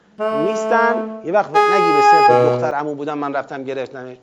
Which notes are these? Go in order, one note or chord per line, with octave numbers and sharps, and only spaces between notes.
A3
G#4
B2